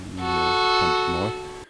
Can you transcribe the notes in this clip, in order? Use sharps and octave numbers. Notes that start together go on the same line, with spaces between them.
F#4 A4